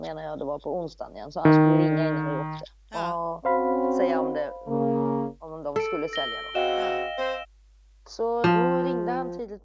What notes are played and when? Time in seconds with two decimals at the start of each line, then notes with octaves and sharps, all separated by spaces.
1.45 D#3
3.45 C4 C#4 F#4 C5 F5 B5
4.68 C#3 A#3
5.76 A4 E6 D7
6.13 A#6 G7
6.55 C#3 C4 F#4 D#5 F5 G5 E7
7.19 C4 C5
8.44 F3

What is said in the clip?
menar jag, det var på onsdagen igen. Så han skulle ringa innan vi åkte Ja. och säga om, det, om de skulle sälja då. Ja. Så då ringde han tidigt